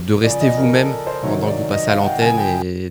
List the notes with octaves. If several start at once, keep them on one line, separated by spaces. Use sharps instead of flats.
C#3 F3 D5
D#5
A#4
A4
C5
C3 D#3 F#3 C#5
D5
D#5
F5
F#5
G5
C#3 F3 G#5
G5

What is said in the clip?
de rester vous-même pendant que vous passez à l'antenne et